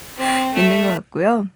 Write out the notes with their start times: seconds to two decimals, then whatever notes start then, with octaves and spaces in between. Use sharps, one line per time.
0.17 C4
0.53 A3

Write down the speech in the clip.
있는 것 같고요.